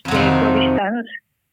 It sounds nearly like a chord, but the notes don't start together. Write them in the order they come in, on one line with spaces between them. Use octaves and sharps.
F2 F#3 C3 D#3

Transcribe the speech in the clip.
det på distans.